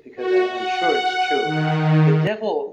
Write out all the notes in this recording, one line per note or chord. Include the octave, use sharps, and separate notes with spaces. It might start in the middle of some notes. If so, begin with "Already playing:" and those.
F#4
F#5
D#3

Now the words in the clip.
because I'm, I'm sure it's true. The devil,